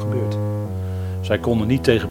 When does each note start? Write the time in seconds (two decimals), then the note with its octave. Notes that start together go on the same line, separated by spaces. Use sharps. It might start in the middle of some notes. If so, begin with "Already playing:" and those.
Already playing: G#2
0.66 F#2
1.38 E2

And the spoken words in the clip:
gebeurt. Zij konden niet tegen